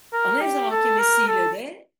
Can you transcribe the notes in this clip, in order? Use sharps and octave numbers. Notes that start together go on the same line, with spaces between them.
A#4
G4
A4
A#4
A4